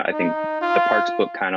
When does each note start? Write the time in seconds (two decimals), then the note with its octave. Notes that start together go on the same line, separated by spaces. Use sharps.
0.11 D#4
0.61 F4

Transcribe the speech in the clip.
I think the parks book kind